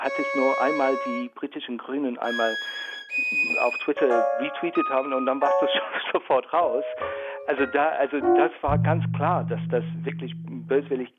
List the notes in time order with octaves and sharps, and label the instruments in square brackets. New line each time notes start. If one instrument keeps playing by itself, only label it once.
[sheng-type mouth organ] C#5 C#6
[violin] G#6
D#7
[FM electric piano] C#5
C#5 D5 F5 G#5
D#6
C#5 F#5 A5
[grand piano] B4 D#5
G#4 C5 C#5 D6
C5 F6 A#6
D4 F4 F#4
[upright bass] A#2 E3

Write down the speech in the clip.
hattest nur einmal die britischen Grünen einmal auf Twitter retweetet haben und dann warst du sofort raus. Also da, also das war ganz klar, dass das wirklich böswillig